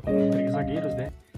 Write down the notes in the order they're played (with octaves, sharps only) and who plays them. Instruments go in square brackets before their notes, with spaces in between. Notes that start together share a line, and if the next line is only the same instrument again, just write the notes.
[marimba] A#2 G3 C#4 G#4 C#5 [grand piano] D#5
[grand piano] D#5
F5
D#5